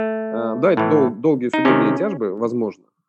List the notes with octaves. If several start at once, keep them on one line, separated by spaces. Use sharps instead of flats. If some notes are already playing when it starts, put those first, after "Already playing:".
Already playing: A3
A2 E3
D#4
C3 D#3 C#4